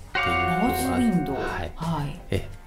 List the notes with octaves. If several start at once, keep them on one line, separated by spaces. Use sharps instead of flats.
F#4 C5 C#5 F5 D6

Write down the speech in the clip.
ていうローズウィンドウ？はい、はい、え